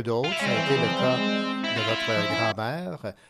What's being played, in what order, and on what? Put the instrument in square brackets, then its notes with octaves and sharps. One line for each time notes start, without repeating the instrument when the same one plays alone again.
[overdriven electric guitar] F4
E4
[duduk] G#3 [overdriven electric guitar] C#4
[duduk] G3 [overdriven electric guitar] C4
[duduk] E3
C#3
E3
F3
G3
G#3
[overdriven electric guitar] E4
F4
E4
[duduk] F3
C#4